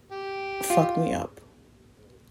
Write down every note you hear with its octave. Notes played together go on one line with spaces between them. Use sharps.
G4
F4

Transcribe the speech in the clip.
fucked me up.